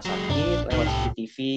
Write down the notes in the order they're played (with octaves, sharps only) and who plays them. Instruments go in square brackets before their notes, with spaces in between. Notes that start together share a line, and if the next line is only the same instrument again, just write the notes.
[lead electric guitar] F#3 G#3
[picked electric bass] F#2 C3 [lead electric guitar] D4
[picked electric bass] A#1
[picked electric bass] C2 A2 [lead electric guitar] D#3
[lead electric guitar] G4 A4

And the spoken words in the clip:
sakit lewat CCTV,